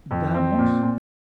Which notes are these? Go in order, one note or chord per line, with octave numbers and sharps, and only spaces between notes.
F2
C4
A#2
A#2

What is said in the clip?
damos